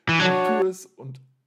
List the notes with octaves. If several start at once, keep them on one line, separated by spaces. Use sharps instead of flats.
E3
F#3 D4 F#4 C#5